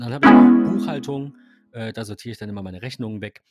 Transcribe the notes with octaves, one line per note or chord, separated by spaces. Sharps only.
G#3 B3 C#4 E4